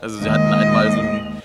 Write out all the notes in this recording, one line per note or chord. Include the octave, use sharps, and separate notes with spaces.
D#2 G#3 D#5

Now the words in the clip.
Also sie hatten einmal so ein